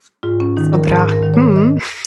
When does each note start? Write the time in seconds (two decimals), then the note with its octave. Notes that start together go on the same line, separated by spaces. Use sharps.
0.23 G#2 F4
0.40 C#4
0.57 D#3 D#4
0.73 A#4
0.90 G#2 A#4
1.12 A#4
1.23 D#3
1.34 C#5
1.56 D#5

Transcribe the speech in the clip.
Så bra. Mm.